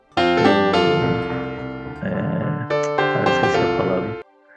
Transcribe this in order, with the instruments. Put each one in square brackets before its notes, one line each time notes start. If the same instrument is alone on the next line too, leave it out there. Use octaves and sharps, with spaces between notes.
[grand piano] F2 C4 F4
A4
F2 D4 G4
F2 F4 A4
C2
C2
C2
D2
D3
D3
D3 A4 D5
D3 G4 C5
F2 G4 C5
G4
C2 F4 A4
C2